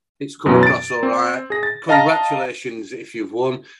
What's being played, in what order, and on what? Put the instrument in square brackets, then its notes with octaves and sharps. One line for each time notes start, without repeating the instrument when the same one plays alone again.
[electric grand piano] F#2 B2 E3 F#3 B3
A6 D7
C4
G#4 A#6
A6
D#5 F5 A5 A#5 F6 A#6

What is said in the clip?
it's come across all right. Congratulations if you've won.